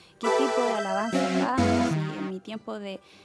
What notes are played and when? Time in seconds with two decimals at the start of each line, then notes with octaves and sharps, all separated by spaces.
0.23 G4 A4 B4 E5 B5 D6
0.74 E5 G6
1.12 F#3 C4 C#4 E5 F5
1.57 F#2 G#3 B3 E4 F5 C#7
1.91 D#3